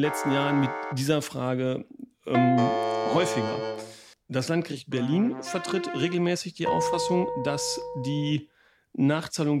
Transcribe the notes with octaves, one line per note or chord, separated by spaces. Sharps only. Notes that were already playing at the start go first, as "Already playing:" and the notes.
D#4 G4 A4 C#5 F5 F#5
F4
A2
C3
F4
G#1 B4 A#5